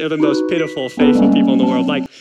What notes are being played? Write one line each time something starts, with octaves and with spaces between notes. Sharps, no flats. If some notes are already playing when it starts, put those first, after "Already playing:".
D#4 E4 F#4 B4
B6
B3 C4 D4 E4 A4 B4
G3 G#3 A#3 C#4
F#3 C4 A5